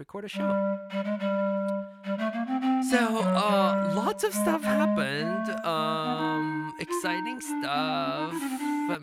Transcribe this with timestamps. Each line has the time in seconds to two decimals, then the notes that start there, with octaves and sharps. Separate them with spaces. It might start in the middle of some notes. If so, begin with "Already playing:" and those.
0.33 G3
0.91 G3
1.05 G#3
1.20 G3
2.05 G3
2.18 A3
2.33 A#3
2.47 C4
2.61 C4
2.89 A#3
3.18 F#3
3.47 G3
4.32 G#3
4.61 G#3
5.18 A3
5.75 A3
6.03 B3
6.17 D#4
6.88 F4
7.02 D#4
7.45 D4
7.73 C4
8.02 C#4
8.15 D#4
8.30 E4
8.40 C#4
8.49 C4
8.59 D4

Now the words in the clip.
record a show. So, uh, lots of stuff happened. Um, exciting stuff. Let